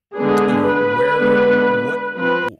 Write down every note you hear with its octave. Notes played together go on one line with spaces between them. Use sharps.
D3 G#3 B3 D4 G#4
B4
D3 G#3 B3 D4
F3 C4 B4